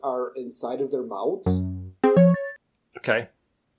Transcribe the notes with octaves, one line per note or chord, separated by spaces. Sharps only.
F#2
C4 G#4
F3 C#5
A6